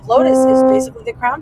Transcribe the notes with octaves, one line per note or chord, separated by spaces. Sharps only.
C4